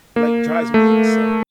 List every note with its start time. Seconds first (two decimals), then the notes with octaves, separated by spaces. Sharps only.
0.16 A#3
0.74 A3